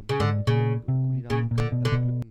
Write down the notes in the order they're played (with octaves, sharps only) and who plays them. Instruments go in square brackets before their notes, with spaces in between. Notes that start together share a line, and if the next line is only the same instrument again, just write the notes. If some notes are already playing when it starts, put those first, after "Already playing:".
[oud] C#3
[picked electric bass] G#2 [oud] D3
[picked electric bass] A#2 [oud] C#3
[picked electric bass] C3
[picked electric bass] A#2 [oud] C#3
[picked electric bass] A#2
[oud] D3
[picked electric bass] B2
[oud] D3
[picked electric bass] B2